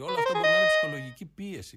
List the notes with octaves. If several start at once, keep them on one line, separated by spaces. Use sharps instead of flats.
B4
A#4
C5
G#4
D#5